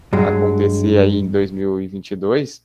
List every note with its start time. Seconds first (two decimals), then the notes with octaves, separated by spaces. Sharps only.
0.13 G2 F#3 G#3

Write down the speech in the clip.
acontecer aí em 2022.